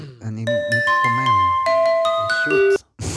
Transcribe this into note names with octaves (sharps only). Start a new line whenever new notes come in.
D5
A6
C6
C7
C6
E5
E5
D#6
F#6
G4